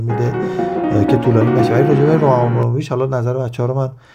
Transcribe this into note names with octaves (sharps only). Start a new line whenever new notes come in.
C2 G#4
D#3
F#4
F#3
F2 F4
F#3 F4
D#4
C#4
A#2 C#4
A#3
D#4
A#2
F#4
C#2 F4
F3
C#2
F#1
D#3
A#3